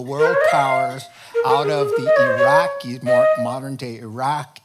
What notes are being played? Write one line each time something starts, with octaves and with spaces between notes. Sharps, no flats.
A#4
C5
C#5
D#5
F5
A#4
A#4
G#4
G#4
A#4
D#5
C#5
C5
C#5
D#5